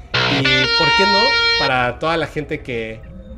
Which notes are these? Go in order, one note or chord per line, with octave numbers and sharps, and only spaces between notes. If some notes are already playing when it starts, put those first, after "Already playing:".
B1
D4
A#4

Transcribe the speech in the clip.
y por qué no, para toda la gente que,